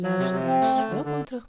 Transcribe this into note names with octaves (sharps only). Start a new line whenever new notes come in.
F#3
C3
C3
C4
A3
A3
D3
D3